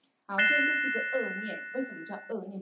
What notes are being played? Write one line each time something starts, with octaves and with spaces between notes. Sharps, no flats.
F#6 A6 A#6 C7 E7 G7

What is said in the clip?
好，所以这是一个恶念。为什么叫恶念？